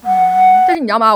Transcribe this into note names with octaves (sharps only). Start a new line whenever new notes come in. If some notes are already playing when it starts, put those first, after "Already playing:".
F#5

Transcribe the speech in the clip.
啊，但是你知道吗？